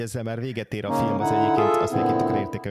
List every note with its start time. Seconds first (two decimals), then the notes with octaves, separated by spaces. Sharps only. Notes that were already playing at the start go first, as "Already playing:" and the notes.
0.88 C#3 A#3 C#4 D#4
1.20 D3 D#4 E4 F#5
1.57 F4 G#4 A4 E5
1.92 A#2 D3 B3 C4 E4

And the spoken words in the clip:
ezzel már véget ér a film, az egyébként, azt egyébként tökre értékel,